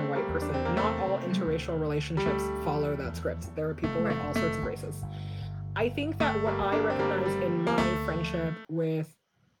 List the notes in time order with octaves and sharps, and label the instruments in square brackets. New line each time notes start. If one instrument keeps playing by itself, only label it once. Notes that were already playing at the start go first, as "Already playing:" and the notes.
Already playing: [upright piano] A3 C4
G3 A#3
[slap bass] E2
[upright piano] D4
C4
[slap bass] C3 [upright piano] A#3
[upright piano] A3 C4
[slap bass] C3
D2
D3
[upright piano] G3
[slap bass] D2 [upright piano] A3
[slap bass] F3
E2
E2
[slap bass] F1 [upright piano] A3
[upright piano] A3
[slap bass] F1
[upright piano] A3
[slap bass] G1
G1
G1
G1
[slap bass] G1 [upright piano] A3
[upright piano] G3 A#3
[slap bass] G1
[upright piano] A#3 D4
C4
[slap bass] D3 [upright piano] G3 A#3
[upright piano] G3
[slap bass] D3
[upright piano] A#3
[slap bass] D2 [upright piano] A3
[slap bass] F3